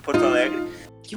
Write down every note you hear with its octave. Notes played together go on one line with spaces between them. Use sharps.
D#4 F4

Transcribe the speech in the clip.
Porto Alegre, que